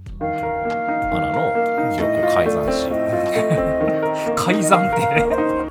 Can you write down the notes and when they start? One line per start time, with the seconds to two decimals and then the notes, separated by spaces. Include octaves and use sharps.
0.21 D#3 F5
0.43 A#4
0.65 A#3
0.88 D#4
1.11 D#3
1.33 A#4
1.55 A#3
1.78 D#4
2.00 A2 D#5
2.23 F4
2.46 A3 D5
2.68 C4
2.90 A2 D#5
3.13 F4
3.35 A3
3.58 C4
3.80 D#3
4.03 A#4
4.26 A#3
4.48 D#4
4.62 D#5
4.71 D#3 F5
4.93 A#4
5.01 F5
5.16 A#3
5.26 A#4
5.30 C5
5.38 D#4